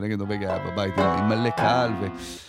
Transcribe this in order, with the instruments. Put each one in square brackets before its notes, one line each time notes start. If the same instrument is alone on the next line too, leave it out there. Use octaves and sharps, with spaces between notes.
[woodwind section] B3 C#4
[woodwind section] E4 C5 [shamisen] E5
[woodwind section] E3 [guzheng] E4 F#4 [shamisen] G#4 C5 D5
[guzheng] F2 [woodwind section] F3 A3 B3 [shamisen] C5 G5 G#5